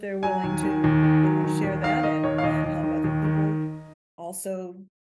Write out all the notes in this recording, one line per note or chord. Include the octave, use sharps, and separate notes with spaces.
F#3 G#5
D#2
D#3
D#2
D#3
F#3
D#3
D#2
D#3 F5
D#3 D#5
D#2 C#5
F5
D#2 D#5
D#2
D#3
D#2
D#3